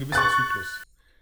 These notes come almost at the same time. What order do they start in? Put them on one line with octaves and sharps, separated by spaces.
A6 F#6 C#6